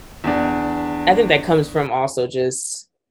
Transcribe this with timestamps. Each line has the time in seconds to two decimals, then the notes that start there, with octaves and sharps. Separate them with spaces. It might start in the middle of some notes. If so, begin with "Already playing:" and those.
0.24 E2 D4